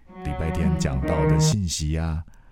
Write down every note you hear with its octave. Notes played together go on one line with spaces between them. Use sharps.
F#3
D#3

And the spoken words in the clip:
礼拜天讲到的信息啊，